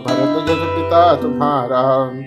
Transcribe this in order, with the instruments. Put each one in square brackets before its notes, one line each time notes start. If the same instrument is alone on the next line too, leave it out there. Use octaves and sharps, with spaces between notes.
[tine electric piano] D4 D#5 [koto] E4
[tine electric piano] F#2 [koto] B4 E5
[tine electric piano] B3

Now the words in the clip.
भरत जस पिता तुम्हारा।